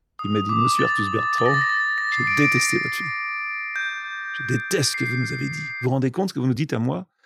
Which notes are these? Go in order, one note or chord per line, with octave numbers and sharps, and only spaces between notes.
D#6
D6
A6
A6
A#6
A6
A#6
A6
A#6
C7
D7
D7
A#6
G6
C7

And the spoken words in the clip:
qui m'a dit Monsieur Artus Bertrand, j'ai détesté votre film. Je déteste ce que vous nous avez dit. Vous vous rendez compte ce que vous nous dites à moi,